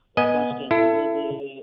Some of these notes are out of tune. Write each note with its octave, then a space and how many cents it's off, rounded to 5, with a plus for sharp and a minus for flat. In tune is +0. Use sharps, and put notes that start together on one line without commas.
B3 -25 D#5 +0 G#5 +0
E4 +30 A4 +15